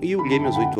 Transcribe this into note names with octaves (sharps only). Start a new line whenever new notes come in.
D3 B5
F#2 A5
G5
F#5